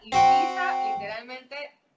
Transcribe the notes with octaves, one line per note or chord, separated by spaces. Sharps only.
C4 F#4 G5